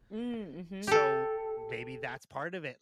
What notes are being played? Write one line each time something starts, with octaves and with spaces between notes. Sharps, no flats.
G4 A4